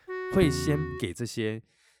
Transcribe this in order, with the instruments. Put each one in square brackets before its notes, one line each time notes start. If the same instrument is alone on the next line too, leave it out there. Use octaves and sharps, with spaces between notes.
[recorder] F#4
[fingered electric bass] E2 C#3